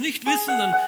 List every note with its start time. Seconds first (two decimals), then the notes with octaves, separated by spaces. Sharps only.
0.26 G#4
0.48 F#5
0.73 F#5